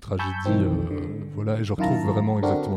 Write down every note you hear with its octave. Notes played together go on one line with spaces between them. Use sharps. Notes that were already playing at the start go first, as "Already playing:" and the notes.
G#5 A5 B5 C#6 E6 G6
B1 D#3 E3 C4
D3
F#2 D#3 E4 F4 A5 A#5
D3 C4 D4 F#4 A#4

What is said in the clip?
tragédie. voilà, et je retrouve vraiment exactement